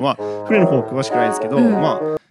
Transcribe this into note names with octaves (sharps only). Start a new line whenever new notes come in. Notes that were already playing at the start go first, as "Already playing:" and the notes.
G#2
D#3 F#3 C4 E4
A2
G#3 D#4 F#4 C#5
A2
G#3 D#4 F#4 C#5
D#3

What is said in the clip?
まあ船の方詳しくないですけど、うん。まあ